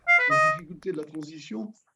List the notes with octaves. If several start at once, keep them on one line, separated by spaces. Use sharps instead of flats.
F5
B4
D#5